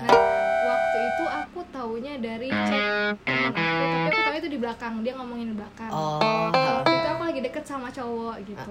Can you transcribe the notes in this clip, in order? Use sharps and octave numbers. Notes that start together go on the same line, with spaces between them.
G3 A#4 E5 F#5 G5
G#2
G#3
C3
E3
A4
A3
C4
E4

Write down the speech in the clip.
nah waktu itu aku taunya dari chat teman aku tapi aku tahu itu di belakang. Dia ngomongin di belakang. Oh, waktu itu aku lagi deket sama cowok gitu.